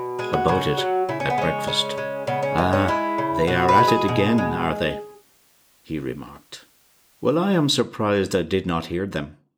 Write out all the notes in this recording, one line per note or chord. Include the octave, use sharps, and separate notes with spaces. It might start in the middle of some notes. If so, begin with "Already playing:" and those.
Already playing: B2
G#3 G#4
F#4
C#3 F#4
F#3
C#3 E4
C#4
B3
G#3 C#4
C#3 C#4
G#3
C#3 B3
C#4
G#3
C#4
G#3 E4
C#3
B2 F#4
B4
G#3
G#4
B2
G#3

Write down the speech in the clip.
about it at breakfast. Ah, they are at it again, are they? he remarked. Well, I am surprised I did not hear them.